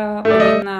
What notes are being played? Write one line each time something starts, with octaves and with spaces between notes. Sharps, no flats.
A3
D5
D#5